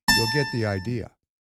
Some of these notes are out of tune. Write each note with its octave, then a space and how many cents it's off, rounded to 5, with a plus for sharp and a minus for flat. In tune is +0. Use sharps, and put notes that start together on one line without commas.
A5 +15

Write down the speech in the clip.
You'll get the idea.